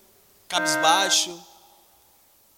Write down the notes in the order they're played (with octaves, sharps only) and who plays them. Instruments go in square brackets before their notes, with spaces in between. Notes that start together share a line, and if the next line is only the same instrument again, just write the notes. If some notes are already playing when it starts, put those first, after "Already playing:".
[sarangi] D#4 [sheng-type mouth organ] C5 F5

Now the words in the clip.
cabisbaixo,